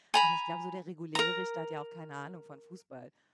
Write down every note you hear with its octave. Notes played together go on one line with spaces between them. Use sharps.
G#5 A#5 B5
A#4 A#5